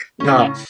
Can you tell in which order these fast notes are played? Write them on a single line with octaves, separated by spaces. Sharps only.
C#4 C#3 A2